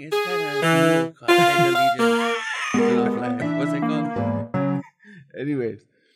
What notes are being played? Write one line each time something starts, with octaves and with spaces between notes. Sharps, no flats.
G#4
E3
F4
F5
A#3
G#3 B3 G4 A#4
E3 D4 E5
A#3
E2 G#2 B4
C#3 F#3